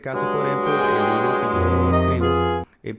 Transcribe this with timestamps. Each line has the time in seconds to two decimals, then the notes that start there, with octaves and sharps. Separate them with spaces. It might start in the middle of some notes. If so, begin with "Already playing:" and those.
0.14 G2 F#3 G#3
0.61 F#4 G#4 G5
1.54 F2
1.91 C3 D#3 D#5
2.21 B3 F4 G#4